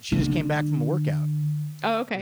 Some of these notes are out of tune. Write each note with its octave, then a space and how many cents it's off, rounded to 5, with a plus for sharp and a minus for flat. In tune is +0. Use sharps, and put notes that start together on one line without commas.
D3 +35